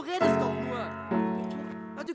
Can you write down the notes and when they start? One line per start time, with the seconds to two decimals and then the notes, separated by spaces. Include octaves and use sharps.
0.21 F#2 C#3 F#3 A3 E5
1.11 A2 F#3 A3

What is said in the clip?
redest doch nur! Wie bitte? Na, du